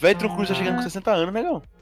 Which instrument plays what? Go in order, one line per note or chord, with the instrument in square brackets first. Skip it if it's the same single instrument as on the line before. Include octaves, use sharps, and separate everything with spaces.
[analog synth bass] F3
[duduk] C3
B3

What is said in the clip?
Velho, Tom Cruise tá chegando com 60 anos, negão.